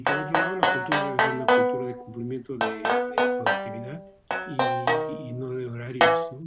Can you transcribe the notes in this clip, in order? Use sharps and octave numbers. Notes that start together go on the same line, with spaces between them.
F#3
F#3
F#3
G3
A3
B3
A3
A3
B3
B3
G3
F#3
C4
D#3
E3